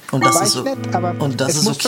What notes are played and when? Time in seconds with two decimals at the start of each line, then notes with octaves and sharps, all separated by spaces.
0.21 E4 G5 D6
0.73 A2 B3